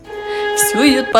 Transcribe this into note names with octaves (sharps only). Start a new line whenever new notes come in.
G#4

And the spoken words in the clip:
все идет по